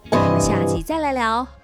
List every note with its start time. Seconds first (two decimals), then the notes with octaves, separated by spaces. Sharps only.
0.12 G2 C3 E3 D#5 G#5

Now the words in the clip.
我们下集再来聊。